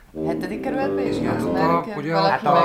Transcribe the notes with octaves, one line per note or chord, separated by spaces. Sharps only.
D#2
A1
C2
D2
G2
G1
D#1
F2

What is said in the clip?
Hetedik kerületben is Hát lesz, ott a, aki- ugye valaki a, meg...